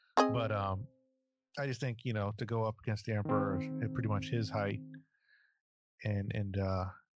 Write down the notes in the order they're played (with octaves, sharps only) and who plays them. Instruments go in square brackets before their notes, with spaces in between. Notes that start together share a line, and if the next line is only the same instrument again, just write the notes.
[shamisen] C4 G#4 D#5
[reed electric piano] D#3 C4